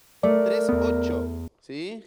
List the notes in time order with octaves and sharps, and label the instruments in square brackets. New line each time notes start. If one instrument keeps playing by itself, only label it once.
[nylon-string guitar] A3 [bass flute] A#4 [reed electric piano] D5
[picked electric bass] E2 B3